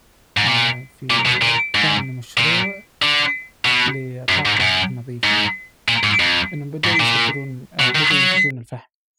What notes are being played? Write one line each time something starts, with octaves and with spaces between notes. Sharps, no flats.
G#2
A#2
A#2
B2
A#2
G#2
A#2
D3
B2
F#2
G#2
F#2
G#2
A#2
G#2
F2
G#2
A#2
B2
D#3
F#3